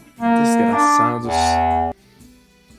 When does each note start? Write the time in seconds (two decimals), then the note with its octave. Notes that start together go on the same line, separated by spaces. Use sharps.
0.20 A#3
0.73 D4
1.23 E2